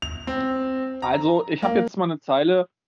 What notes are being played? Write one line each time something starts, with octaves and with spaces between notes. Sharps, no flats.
F7
C4
A#5
A#3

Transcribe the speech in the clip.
Also, ich habe jetzt mal eine Zeile